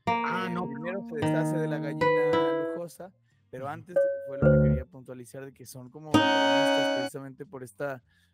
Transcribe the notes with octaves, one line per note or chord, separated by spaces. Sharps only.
A#3
D#3
B4
E4
C#5
D2 B4 C5
C#4 D#4 F#5